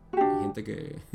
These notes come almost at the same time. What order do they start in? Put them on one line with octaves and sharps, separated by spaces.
F#4 G4 D4